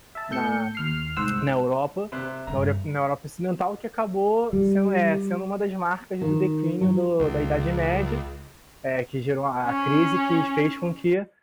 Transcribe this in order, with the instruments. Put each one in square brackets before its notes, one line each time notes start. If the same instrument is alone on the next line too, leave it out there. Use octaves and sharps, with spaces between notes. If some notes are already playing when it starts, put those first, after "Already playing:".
[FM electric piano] E5 A5
A2 A4 G6 C#7
D#2 F6 C7
C2 G#2 C5 F#5 E6
[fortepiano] C3 C5 F#6
[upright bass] G2 C#3 [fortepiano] A#5
[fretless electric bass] G3
[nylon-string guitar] D#3
F#3
[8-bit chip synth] C#2
[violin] C#4